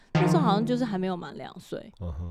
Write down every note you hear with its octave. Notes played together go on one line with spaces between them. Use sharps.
D#3 F3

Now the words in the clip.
那时候好像就是还没有满两岁，